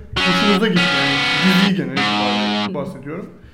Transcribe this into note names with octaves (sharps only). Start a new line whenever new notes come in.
F#3 C#4
B3 C#4
G#2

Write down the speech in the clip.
hoşunuza gitti yani diziyi genel itibariyle bahsediyorum.